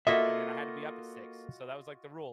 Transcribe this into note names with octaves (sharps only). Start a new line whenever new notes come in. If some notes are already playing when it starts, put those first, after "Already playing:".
A#3 F4 F#4 A4 D#5 E5